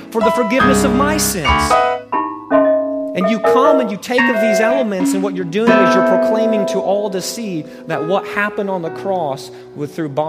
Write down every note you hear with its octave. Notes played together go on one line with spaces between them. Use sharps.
E5 B5
C2 G2 G#3 D#6 G6 G#6
D2 B5 C#6 D6 C#7 F7
B4 D#5 E5 F#5 D#6
D#4 E4 G4 A5 B5
C#4 A4 D#5 E5 A5 C6
D#5
A4 E5
A4 A#4 D5 E5 G#5
E4 B4 D5 D#5
B3 C5 C#5 A#5
F#4 C5 E5
F#3 A#3 D4
C#4
B3 C4 G4 A4 E5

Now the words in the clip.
for the forgiveness of my sins. And you come and you take of these elements, and what you're doing is you're proclaiming to all to see that what happened on the cross with through